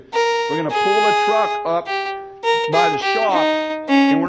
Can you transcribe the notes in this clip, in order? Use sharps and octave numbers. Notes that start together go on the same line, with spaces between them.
A#4
G#4
G4
A#4
G#4
G4
D#4
C#4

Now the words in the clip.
do. We're going to pull the truck up by the shop and we're